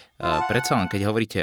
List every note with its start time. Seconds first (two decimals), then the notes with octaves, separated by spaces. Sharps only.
0.22 F4
0.31 A5
0.40 F#5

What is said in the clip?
Predsa len, keď hovoríte